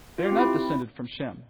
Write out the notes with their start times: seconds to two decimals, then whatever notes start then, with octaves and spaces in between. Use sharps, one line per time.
0.18 F4
0.25 G4
0.32 C4
0.39 E4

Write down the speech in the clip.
They are not descended from Shem.